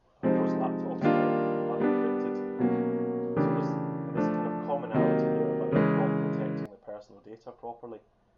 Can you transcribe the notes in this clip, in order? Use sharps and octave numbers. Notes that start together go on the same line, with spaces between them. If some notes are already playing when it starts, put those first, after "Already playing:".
C3 F3 G#3 C4 D#4
D#3 G3 A#3 D4 F4
G3 B3 D4
B2 F#3 A#3 C#4
C#3 E3 A3 D4 G4
F3 A3 D4
C3 D#3 F#3 A#3 D#4
C#3 E3 G#3